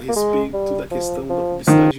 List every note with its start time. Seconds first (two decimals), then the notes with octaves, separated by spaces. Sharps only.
0.09 A#3
0.16 G#3
0.54 G3
0.91 F3
1.30 F3
1.67 D#3 F3